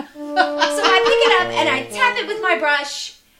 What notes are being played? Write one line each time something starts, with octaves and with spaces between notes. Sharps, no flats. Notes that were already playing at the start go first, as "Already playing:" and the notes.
D4
A#4
A#2
G#3
A4